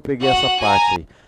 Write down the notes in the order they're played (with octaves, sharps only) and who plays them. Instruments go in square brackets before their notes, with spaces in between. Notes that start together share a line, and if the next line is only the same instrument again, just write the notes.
[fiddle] F#4 F#5
G#5 A#5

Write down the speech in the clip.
peguei essa parte aí.